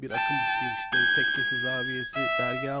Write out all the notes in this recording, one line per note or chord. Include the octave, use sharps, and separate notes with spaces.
G5 A5
G6 G#6
G#6
E5